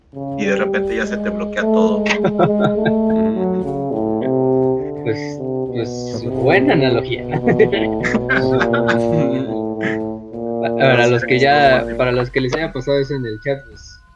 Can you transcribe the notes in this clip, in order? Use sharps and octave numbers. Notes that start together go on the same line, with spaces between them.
C#3
G3
G#3
A3
G#3
G#3
G#3
A3
F#3
C#3
A2
C3
D3
C3
B2
C3
B2
B2
A2
B2
C3
A#2
A2
A2
A#2
A#2
A#2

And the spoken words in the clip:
Y de repente ya se te bloquea todo. Pues, pues buena analogía, ¿no? Para los que ya, para los que les haya pasado eso en el chat, pues